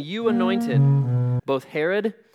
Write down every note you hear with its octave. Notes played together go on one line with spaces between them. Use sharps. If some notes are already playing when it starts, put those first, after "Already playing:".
A#3
C#3
B2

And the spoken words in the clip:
you anointed, both Herod